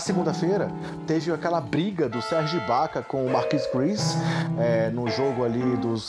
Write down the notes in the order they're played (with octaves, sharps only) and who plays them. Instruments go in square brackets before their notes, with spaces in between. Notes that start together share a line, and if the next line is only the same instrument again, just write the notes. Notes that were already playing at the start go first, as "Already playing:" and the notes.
[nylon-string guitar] D3 E3 F#3 G3 A5
[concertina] A4 E5 F5
[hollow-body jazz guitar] A#4 C5 C#5 D#5
C3 D#3 E3
A4 E5 F5 G5 G#5
A#3 C4